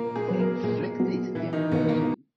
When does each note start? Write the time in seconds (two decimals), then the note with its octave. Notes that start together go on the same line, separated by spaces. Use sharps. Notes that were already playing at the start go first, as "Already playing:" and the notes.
Already playing: A#2 A#3 A#4
0.16 G#3 G#4
0.28 F#3 B3
0.40 A#3 A#4
0.63 A#2 G#3 G#4
1.00 F#3 B3
1.35 A#1 E3 E4
1.53 D#3 D#4
1.71 G#2 B2 D#3 A#3 B3
1.83 B3
1.89 A#3